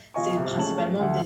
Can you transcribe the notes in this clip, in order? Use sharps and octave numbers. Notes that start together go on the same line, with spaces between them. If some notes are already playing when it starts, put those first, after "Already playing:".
E1 F4 D#5 G#5 C#6
C2 F2 C3
A2 G#3 C#4 A5 F#7
D2 F#5